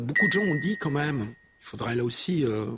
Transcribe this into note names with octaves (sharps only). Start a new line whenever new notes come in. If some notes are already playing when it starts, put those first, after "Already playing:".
A#6 B6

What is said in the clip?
beaucoup de gens ont dit quand même, il faudrait là aussi euh,